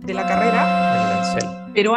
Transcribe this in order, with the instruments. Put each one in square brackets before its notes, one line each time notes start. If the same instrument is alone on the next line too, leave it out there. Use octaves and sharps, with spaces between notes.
[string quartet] F#3 C5 F5 E6